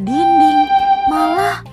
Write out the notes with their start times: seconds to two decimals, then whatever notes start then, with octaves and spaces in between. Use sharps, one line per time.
0.11 G5
1.15 F5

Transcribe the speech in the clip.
dinding, malah